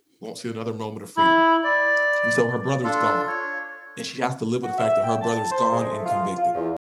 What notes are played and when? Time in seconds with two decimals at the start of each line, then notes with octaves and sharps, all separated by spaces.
1.17 E4
1.64 D5
2.84 D4 F4 A4
3.28 C#5
4.64 F#4
4.78 E5
5.03 G5
5.22 A5
5.51 C5
5.72 G#3
5.92 A3
6.06 F4
6.38 F4
6.55 E2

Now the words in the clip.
Won't see another moment of freedom. And so her brother's gone. And she has to live with the fact that her brother's gone and convicted.